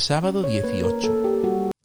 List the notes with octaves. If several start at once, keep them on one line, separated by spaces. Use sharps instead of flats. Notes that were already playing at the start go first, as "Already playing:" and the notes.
C#4
C#5
A#3 B4
A#4
A#3 A4
G4
G3 F#4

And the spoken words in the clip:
sábado 18.